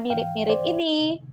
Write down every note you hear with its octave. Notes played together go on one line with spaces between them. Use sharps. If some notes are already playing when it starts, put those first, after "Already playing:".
G#2 E3 F5 G5
C5 D5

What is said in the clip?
mirip-mirip ini